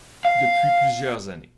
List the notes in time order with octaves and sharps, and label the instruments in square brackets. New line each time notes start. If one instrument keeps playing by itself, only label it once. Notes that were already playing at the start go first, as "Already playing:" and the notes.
[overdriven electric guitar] F5